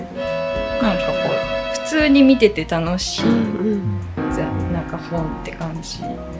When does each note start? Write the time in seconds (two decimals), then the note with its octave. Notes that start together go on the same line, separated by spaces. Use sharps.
0.15 B3 C#5 E5
3.18 G2 E3 G3 C#4 C#7
3.42 F3
4.17 B2 D#3 A#3 C4